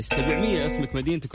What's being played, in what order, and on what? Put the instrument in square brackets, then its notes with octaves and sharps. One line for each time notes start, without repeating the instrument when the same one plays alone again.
[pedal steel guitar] B3 A#4 C5 D#5 A5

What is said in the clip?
سبعمية. اسمك مدينتك